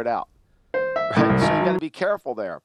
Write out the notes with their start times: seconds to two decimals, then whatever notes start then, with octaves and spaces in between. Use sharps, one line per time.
0.74 C5
0.96 E5
1.17 A2
1.29 C2
1.41 G#1
1.60 F#3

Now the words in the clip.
it out, right? So you got to be careful there.